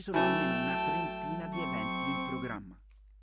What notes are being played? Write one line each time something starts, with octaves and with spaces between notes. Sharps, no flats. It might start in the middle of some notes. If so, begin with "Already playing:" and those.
E3 F#3 A3 G5 A5
C4 C#6